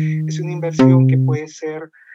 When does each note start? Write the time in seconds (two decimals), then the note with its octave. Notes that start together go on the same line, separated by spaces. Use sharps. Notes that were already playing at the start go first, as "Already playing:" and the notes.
Already playing: D#3
0.79 C3